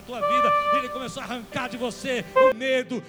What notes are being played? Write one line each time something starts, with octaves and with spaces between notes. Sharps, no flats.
D5
C5